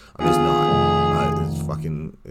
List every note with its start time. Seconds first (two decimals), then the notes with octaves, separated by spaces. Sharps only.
0.20 D#2 D3 F3 B3 F4 G#4
0.68 F1